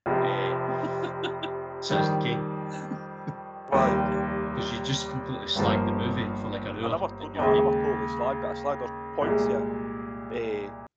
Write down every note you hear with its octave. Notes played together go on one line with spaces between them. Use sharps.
F1 F2 C3 F3
F2 D#3 G3
F1 D#2 D#3 G3
G1 G2 F3 A#3
D#2 C#3 G#3
C2 A#2 G#3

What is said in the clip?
uh, Citizen Kane. Why? Because you just completely slagged the movie for like an I never, to- no, I never totally slagged it. I slagged there's points yet. Uh,